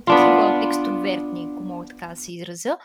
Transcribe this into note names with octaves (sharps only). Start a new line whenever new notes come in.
B3 D4 F4